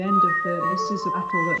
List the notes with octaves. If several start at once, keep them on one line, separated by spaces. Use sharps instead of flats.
D#6
A#6
D5
C#6
A4
C6
B6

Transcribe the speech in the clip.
end of the, this is a battle that